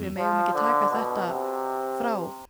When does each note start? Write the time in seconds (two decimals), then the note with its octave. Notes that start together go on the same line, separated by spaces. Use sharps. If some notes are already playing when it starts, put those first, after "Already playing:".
0.18 F3
0.55 D3
0.91 B2
1.27 C3